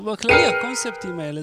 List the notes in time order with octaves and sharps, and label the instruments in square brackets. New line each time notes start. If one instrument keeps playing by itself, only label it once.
[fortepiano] G#4 A#4 [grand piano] B4 G5 C7 [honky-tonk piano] F6 C#7 D#7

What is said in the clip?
בכללי הקונספטים האלה,